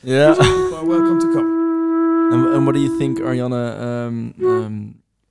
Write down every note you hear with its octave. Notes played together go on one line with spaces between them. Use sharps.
E4
F#4
E4
F#4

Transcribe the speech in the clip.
Yeah. People are welcome to come. And and what do you think, Arjanne? Um, um,